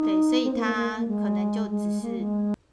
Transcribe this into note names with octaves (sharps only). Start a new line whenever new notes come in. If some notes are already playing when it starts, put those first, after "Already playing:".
Already playing: D#4
C4
A#3
A#3
A#3
A#3
G#3
G#3
A#3
G#3